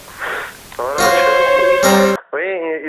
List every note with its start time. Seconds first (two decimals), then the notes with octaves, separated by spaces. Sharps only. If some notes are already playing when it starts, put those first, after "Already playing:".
0.98 F4 F#4 C5 C#5 F5
1.83 G3 C4 A#4